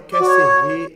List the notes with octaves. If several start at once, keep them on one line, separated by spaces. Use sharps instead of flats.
D5
F#4
C#5